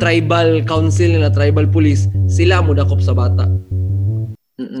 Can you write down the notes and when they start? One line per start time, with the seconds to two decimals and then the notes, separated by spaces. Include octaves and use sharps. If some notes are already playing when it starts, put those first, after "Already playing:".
0.01 A2
0.75 G2
2.14 G2
2.23 F#2
3.71 F#2
3.89 G2
4.08 A2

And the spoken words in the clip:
tribal council nila, tribal police, sila mo dakop sa bata. Mm-mm.